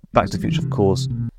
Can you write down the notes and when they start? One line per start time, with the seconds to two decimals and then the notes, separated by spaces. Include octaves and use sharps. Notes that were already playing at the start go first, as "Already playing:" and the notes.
0.14 A3
0.23 G3
0.33 F3
0.42 E3
0.51 D3
0.62 C3
1.10 A#2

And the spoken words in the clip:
Back to the Future, of course.